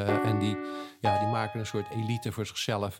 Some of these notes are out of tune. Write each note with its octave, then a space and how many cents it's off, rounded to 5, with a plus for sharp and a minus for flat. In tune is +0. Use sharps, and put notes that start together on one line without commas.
D4 -10 F#4 +0
D#5 -20 G#5 +0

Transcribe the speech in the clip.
en die, ja, die maken een soort elite voor zichzelf.